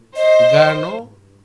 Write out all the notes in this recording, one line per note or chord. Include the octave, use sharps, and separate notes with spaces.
C5 D#5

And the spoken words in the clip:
ganó